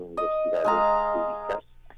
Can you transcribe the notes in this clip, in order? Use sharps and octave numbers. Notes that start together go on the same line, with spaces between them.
D#5
G#3 F5 A#5